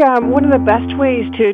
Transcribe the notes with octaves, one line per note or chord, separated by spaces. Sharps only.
F2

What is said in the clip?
um, one of the best ways to,